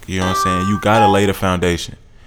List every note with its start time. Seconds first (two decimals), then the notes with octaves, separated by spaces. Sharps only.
0.21 G4
0.94 G#5